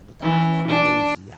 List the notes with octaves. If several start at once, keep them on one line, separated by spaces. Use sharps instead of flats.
E3
D4